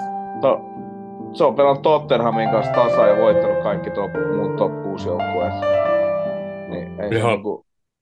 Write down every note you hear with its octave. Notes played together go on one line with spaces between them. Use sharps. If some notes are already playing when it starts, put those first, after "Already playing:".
Already playing: G3 G5
A2
G3
A2
D2
D2
G5
C3 F5
E5
D5
F3
D5
C5
E2 C5
E2
D3 A#4
A3
G2
F5
G2 F5
D5
E5
E3 D5
G3
F2